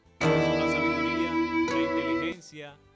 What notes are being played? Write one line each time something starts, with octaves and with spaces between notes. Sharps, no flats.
E2 D#3 D4 E4
B4 C#5